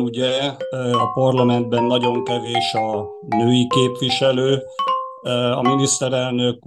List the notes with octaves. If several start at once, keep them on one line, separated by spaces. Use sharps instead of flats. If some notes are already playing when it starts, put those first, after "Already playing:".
Already playing: A#4
C5
C5
C#6
F#5 C6
B4 B5
D5 A#5
A5
G4
G#5
F5 G5
G5
G#4
F5 G#5
B4 C6
G5
C5
C#6
C5 C6
C5
F#5 C#6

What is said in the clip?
ugye, a parlamentben nagyon kevés a női képviselő, a miniszterelnök